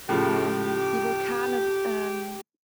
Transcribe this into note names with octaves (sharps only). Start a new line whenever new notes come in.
A2 C#3 F3 G4